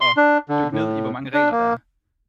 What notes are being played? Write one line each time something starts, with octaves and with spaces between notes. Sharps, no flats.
C6
D4
D3
A2
D4
A#3